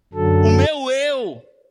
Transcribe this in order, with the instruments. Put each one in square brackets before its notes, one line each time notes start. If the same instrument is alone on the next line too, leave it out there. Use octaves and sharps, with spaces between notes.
[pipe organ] F#2 D3 F#3 A4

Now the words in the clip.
o meu eu,